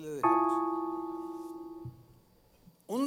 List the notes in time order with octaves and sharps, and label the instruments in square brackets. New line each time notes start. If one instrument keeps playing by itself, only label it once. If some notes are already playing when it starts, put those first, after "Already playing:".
[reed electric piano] E4 F4 G#5 A5 C#6 D#6